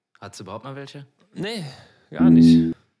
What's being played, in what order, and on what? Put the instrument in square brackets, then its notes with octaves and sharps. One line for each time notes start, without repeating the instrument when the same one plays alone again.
[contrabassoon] E2